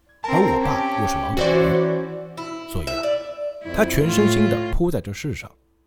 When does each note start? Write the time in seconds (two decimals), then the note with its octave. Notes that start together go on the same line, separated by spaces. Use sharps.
0.24 C4 A#4 A5
0.61 C#4 G4
1.37 E3 C#4 F#4 C5 D5
2.37 E4
2.87 E5
3.03 D5
3.63 F2 E4
4.03 A2 F4